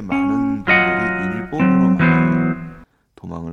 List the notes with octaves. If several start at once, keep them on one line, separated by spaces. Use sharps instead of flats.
C#4
F#3 F4 D#5 F#5
F#3 C4
E3 F#3 B3 C5